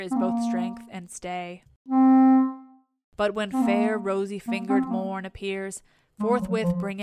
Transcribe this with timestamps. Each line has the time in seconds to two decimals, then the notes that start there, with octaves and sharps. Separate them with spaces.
0.11 C4
0.16 A#3
1.88 C4
3.53 C4
3.62 A#3
4.48 A#3
4.69 C4
4.90 A#3
6.20 G#3
6.41 F#3
6.63 F3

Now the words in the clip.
is both strength and stay. But when fair, rosy fingered morn appears, forthwith bring